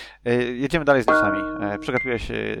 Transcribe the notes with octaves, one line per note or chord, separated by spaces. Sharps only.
D#3 C#6 F6 F#6
C7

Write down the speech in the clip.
E, jedziemy dalej z newsami. E, przegapiłeś e,